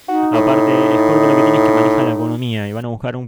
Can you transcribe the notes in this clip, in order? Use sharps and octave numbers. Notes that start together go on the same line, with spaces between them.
D#4 F#4
A2